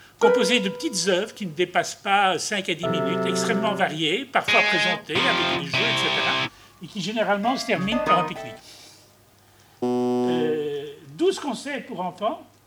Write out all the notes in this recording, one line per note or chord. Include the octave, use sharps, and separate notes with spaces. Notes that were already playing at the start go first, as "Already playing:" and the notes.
A#4 B4
C3 F#3 A4 E5
G#3
C3 F3
C3 E4
A#3 E5 F5
C#3
B3 D4 C#5 D#5 A5
D#3 F3 G3 B3 D#4 A#4
A4 E5 G5
B2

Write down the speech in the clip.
composés de petites œuvres qui ne dépassent pas 5 à 10 minutes, extrêmement variées, parfois présentées avec des jeux, etc., et qui généralement se terminent par un pique-nique. 12 euh, concerts pour enfants,